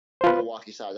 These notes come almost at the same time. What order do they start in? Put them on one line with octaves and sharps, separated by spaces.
C5 F4 B4